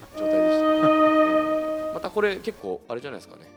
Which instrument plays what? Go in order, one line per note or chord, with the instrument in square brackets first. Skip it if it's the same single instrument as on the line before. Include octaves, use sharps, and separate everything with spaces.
[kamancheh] D#4 D#5